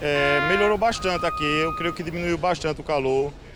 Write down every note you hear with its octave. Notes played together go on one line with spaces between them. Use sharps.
F4
D#6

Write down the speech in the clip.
É, melhorou bastante aqui, eu creio que diminuiu bastante o calor.